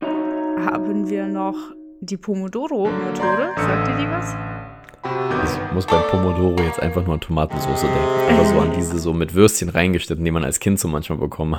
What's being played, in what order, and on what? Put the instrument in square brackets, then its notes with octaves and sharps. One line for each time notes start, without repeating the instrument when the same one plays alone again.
[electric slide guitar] D#4 F#4 C#5 E5 A#5
[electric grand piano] D3 F#3 A#3
D5 A#5 C6 G6 G#6
A1 D3 D#6 E6 C#7
C3 F#4 G5 B5
G1 D#3 B3 D6 G6
[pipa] A3 A4 D5
A#3
[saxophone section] C3 G#3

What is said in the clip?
haben wir noch die Pomodoro-Methode. Sagt ihr die was? Ich muss bei Pomodoro jetzt einfach nur an Tomatensauce denken. Aber so an diese so mit Würstchen reingeschnitten, die man als Kind so manchmal bekommen